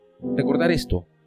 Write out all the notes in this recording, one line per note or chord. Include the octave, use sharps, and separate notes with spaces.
F2 C3 G3 B3 F4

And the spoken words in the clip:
Recordar esto